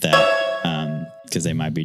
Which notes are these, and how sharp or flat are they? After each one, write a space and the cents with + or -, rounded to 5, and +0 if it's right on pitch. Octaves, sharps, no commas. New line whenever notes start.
C#5 +0 E5 +0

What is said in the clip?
that Um, because they might be